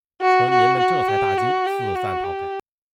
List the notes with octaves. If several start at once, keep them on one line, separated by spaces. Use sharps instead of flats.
F#4
F#4
F#4
G4
F#4
G4
F#4
G4